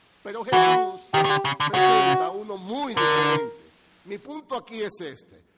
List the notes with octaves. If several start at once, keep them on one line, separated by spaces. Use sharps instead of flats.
E3 F#4
D#3 G4
D#3
D3
C#3
D3
C#3 F#4
D3 A#4